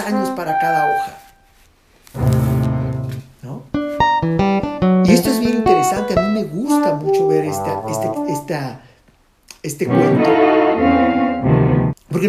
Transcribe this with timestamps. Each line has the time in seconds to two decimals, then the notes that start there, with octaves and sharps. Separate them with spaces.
0.11 C4
0.49 G5
2.17 D#2 A2 C3
3.74 D4
4.00 A#5
4.23 E3
4.39 G3
4.63 D4
4.82 F#3
5.08 F3
5.25 A3
5.45 A3
5.66 F#4
5.97 B4
6.17 E5
6.67 D4
7.04 G4
7.44 G2
7.81 A2
8.14 D4
9.86 B2 D#3 F#3 C#4 G4
10.17 D#4 E4 F#4 A4 D#5 F5
10.77 E2 C4 C#4 F5
11.42 D2 C3 D#3 F3 B3